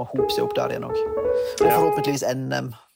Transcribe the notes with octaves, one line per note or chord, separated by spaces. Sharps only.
G#4
A4
A4
C#5
B4
G#4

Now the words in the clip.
å hope seg opp der igjen òg. Og forhåpentligvis NM